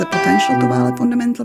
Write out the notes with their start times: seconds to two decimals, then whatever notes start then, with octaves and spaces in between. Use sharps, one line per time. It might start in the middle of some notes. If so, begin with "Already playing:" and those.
Already playing: E4
0.12 G4
0.52 B2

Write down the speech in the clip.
a potential to violate fundamental